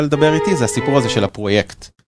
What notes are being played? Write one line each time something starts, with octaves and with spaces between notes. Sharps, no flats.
G#4 A#4
C3 A4 B4